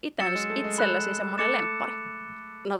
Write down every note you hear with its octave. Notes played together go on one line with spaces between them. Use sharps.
F#3 E6 A6 C#7 E7
G#3
A3
G#3
A3 B5 F#6 C#7 E7
A3 D6 A6 C#7 E7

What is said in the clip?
itens, itsellesi semmoinen lemppari? No